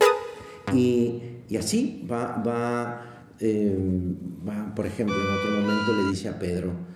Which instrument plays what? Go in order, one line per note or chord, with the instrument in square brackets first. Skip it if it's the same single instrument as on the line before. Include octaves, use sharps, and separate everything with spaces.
[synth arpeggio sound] G#4 A#4 B4 A5 D#6
G2
[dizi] B4 [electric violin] D6
[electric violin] B5 F6